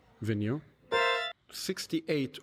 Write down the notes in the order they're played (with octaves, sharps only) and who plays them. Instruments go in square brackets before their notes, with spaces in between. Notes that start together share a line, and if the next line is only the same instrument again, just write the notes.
[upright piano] A#4 [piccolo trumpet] C5 [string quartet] E5 F5 [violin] A6